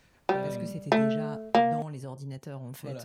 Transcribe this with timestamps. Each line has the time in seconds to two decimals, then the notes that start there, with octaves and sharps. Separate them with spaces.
0.29 G3
0.92 A3
1.55 A#3